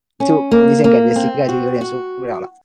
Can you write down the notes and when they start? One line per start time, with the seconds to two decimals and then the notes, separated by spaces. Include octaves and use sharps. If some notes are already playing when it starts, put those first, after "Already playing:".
0.20 C#4
0.51 A#3
0.84 A#3
1.16 C4
1.49 F#4
1.81 F#4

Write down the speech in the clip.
就明显感觉膝盖就有点受不了了。